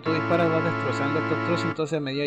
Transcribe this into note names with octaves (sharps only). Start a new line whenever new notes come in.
A2 C#4 E4 F4